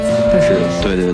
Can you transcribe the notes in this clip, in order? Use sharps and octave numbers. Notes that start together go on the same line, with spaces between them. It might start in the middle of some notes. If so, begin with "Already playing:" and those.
Already playing: A3 D5
A#2
F3
C4